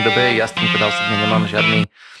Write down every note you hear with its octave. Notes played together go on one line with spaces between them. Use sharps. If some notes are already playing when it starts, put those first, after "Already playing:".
Already playing: G3
F3
E3